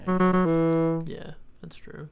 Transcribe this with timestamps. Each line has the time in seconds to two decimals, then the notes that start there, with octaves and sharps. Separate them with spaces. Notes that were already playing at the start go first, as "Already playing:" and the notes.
0.07 F#3
0.20 F#3
0.33 F#3
0.46 E3